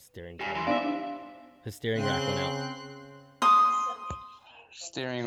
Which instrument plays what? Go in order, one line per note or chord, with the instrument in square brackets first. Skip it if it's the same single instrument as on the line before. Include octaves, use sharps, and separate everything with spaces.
[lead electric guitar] G2 [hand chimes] G4 G#5
[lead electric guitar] E3 [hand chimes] B5 C6 A#6
[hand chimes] B3 D#4 C5 [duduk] D4 [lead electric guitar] D5 E5 [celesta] F5
[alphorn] C#3 [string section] C4 C6 F#6
[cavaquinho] C6 D#6